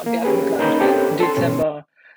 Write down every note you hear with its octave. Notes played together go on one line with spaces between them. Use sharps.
A#3
C#4 G4 G#4 B4
A#3 C#4 D#4 A#4 B5 G6
C4 D4 G4 A4 B4 C#5
A4 C6
G2 B2 C#4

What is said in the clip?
Und wir hatten geplant Dezember,